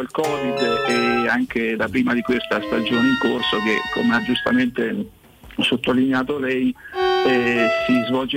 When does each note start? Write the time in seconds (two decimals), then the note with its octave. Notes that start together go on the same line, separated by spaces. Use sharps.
0.24 C#3 F4 G#4
0.57 E6 A6
0.85 G5 E6
2.16 E5
2.57 D#4 C5
2.92 A#5 F6
3.38 F#5 A#5 C6
3.89 A4
4.35 G#6
6.95 F#4 G5
7.57 E5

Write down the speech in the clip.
al Covid e anche da prima di questa stagione in corso che come ha giustamente sottolineato lei, eh, si svolge